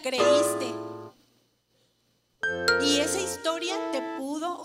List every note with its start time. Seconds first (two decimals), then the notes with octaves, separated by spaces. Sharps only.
0.18 A2 E4 F4 G#4 D5
2.43 F2 F3 A4 G6
2.68 A#4 F6
3.67 E4 A4